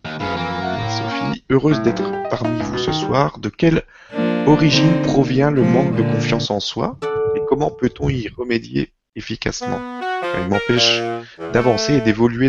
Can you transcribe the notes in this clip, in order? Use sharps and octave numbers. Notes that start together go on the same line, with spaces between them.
D#2
D2 C#4 G#4 B4 F5
E3 A#3
A3 F#5
A2
C#4
A2
B1
G3
G4
D#5
D#4
C#2
B2
D#3
G3
F3 A#3 D4
D3 C4 D#4
A#3
C3 F3 G#3
A#2 D3
A4 D5 F#5
B3
F#4
F3
A#4
A#2
E2
A3